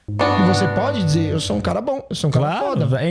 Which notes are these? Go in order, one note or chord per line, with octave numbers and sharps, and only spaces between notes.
G#2
G2 B3 D4 F#4
G#2
G2
G2
F#2
F2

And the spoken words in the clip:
que você pode dizer, eu sou um cara bom, eu sou um cara Claro, foda.